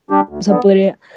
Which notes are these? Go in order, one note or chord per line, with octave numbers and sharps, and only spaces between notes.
G3 D4 G4
D2
D3 B3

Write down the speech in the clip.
o sea, podría,